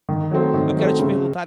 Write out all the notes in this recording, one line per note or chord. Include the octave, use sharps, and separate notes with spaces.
D#3
F#3 A3 C4
D#3
F#3 A3 C4
C#3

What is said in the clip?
Eu quero te perguntar